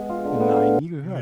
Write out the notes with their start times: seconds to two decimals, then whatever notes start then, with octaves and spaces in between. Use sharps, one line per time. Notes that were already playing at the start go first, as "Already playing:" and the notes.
Already playing: G#3 B3
0.09 F4
0.25 D3
0.40 B3
0.56 F4